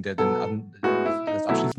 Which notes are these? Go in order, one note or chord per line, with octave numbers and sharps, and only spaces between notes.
B2 F#3 B3 A4
A2 G#3 B3 F#4
E4
D#4
B2 F#3 A3 E4